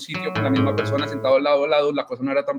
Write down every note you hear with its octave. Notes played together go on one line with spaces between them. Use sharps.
F#3
A2
G#2
A2
A2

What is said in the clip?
sitio con la misma persona sentado al lado a lado, la cosa no era tan